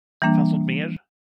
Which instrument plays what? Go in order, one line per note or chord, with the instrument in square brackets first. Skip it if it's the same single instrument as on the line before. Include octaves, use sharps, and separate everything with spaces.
[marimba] E3 G3 A#3 D4